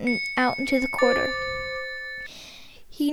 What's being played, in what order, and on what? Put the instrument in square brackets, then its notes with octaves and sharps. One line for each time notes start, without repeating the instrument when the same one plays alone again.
[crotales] C#7
[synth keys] C5 D6 [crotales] A6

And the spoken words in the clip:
in, out into the corridor. He